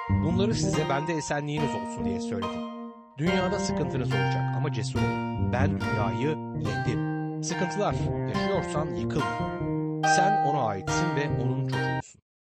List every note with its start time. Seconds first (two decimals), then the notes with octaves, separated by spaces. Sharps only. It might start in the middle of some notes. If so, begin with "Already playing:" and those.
Already playing: A#4 F5 C6
0.10 G2
0.30 A#2
0.51 D#3
0.63 G3
0.73 F3 C5 G5 A#5 D#6
1.57 A#3 A#4 D#5 A#5
2.00 A#3
2.42 A#4 D#5 C6 D#6
3.26 G3 C5 F5 A#5
3.41 F3
3.54 G3
3.69 G3
3.83 F3
3.97 C3
4.11 F4 A#4 G5
4.95 A#2 A#4 F5 A#5
5.38 G2
5.59 G2
5.80 A#2 A#4 F5 A#5
5.90 C3
6.00 A#2
6.55 D#3
6.65 C3 G4 C5 G5
6.86 D#3
7.49 F4 A#4 G5
7.92 C3
7.99 D#3
8.06 C3
8.34 G3 F4 C5 G5 C6
8.55 F3
8.76 F3
8.98 A#2
9.19 D#4 A#4 F5 C6
9.40 F3
9.60 D#3
10.03 G4 D#5 G5 D#6
10.87 D#3 D#4 G4 A#4 F5
11.30 C3
11.72 D#4 A#4 G5 A#5